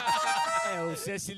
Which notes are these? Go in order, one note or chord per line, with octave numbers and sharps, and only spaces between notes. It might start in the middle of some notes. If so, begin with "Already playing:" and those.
A#5
D#5
G5
A#5
E5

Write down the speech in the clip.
É, o C.S.